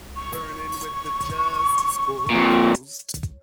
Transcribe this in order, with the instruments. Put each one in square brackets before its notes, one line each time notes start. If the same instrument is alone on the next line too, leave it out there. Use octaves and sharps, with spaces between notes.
[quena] C#6
[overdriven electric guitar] F2 A#2